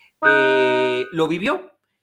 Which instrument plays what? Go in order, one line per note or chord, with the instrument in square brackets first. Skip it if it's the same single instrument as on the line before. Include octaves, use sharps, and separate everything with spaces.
[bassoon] D#4 [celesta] D#6 F#6 G6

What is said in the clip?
eh, lo vivió.